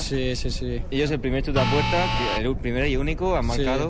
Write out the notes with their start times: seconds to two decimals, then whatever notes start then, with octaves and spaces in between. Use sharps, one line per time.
1.57 A#2 F#3 C#4 A4